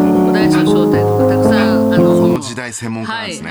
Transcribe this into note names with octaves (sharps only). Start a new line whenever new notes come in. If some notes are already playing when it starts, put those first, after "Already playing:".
Already playing: F#3 A3 D4
F#3
D#3
G#3
G#2
C4
A3
C4
F3